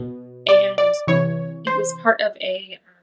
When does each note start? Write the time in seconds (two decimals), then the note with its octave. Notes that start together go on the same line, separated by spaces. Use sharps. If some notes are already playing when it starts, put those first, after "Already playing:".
Already playing: B2
0.49 D5
0.78 D5
1.08 C3 E3 C#5
1.67 C5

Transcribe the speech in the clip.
And it was part of a